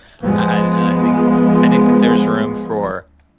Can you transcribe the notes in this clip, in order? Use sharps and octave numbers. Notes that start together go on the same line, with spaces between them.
F3 G#3 B3